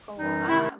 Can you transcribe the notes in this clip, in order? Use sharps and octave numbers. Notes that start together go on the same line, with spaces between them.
F#2 E3 G3 D#4
C3 D#3 A3 E4